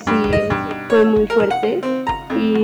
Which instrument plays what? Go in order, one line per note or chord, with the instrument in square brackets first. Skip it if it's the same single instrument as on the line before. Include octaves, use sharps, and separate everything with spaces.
[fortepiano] G2
D#5
G2
C#5
A#4
F#5
C4
A#5
F2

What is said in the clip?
sí fue muy fuerte. Y